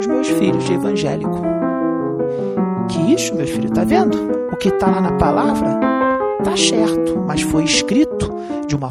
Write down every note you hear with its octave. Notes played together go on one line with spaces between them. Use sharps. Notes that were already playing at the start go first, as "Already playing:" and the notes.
Already playing: G4
D#4
E3
C3
C#4
G#3
G#3
F3
E4
C4
E3
C#3
B3
G3
F#3
A#2
E4
B3
E3
A2
A2
G#3
D#4
B3
B4
G4
F#3
C#3
D4
A3
E4
C4
C5
G#4
G3
E3
E3
B3
F#3
D#3
D4
B3
B3
G#3
F4
D4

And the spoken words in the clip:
os meus filhos de evangélico. Que isso, meus filhos, está vendo? O que está lá na palavra está certo, mas foi escrito de uma